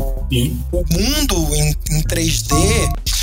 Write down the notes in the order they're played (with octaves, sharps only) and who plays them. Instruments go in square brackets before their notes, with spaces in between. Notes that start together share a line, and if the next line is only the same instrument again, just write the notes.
[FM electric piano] C2
A2
C#2 F#2 C3 D#3 F5 C#6